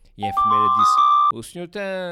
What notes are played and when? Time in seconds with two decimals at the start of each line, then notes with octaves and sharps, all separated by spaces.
0.23 G5
0.37 D6
0.50 C6
0.65 D6
0.79 D#6
0.98 D6